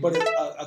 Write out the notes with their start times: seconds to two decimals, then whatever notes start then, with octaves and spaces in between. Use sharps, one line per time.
0.15 B4
0.20 A4
0.26 E5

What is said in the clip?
but a, a, a